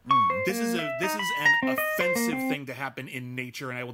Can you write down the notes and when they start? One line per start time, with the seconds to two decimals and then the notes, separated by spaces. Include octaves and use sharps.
0.11 C#6
0.30 C5
0.49 A#3
0.79 E5
1.03 D#4
1.19 B5
1.46 A#5
1.63 C4
1.78 D#5
2.00 C5
2.16 A#3
2.33 C4